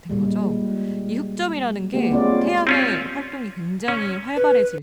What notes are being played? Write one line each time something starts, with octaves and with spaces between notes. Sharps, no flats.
A#2 G3 G#3
G#3 A#3 B3 G4
C4 C#4 F4 D5
C4 C#4 F4
C#4
B4